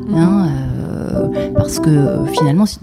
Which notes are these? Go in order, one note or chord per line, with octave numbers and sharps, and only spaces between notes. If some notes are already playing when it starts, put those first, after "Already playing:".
Already playing: E2 B2 G3
E4
C2 B2 G3 D4
D4
D4
E4
G4
D5
E4
G4
B4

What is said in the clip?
Mhm. Hein, parce que finalement,